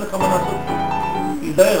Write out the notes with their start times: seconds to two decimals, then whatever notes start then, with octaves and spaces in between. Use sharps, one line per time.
0.20 E2 C#3 E3 G3 A5
0.44 F#5
0.67 E2 C#3 E3 G3 G5
0.80 G5
0.91 A5
1.03 A5
1.15 C#3 F#3 G5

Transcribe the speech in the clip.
לך מה לעשות פה. תיזהר,